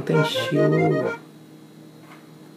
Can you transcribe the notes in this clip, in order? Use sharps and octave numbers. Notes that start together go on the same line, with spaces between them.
G#3 A#4
A#2 C5
G#3 D#5
D#5
G#2 F5
D#5
F3 G#3
A#4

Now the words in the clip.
tem estilo.